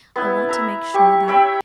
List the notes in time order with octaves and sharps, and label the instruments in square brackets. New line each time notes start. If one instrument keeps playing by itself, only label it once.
[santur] B3 E4
E5 A#5
G4 C#6
C#5 E5 G5 B5